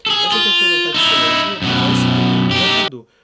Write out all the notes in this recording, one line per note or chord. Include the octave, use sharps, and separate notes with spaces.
G#4 A4
F4
D#4 E4
F#2 B2
D#4 G4